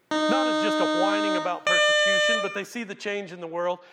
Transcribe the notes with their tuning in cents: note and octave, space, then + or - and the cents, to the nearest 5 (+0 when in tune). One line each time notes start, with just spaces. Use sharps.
D#4 -15
D5 +35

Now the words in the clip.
not as just a whining about persecution, but they see the change in the world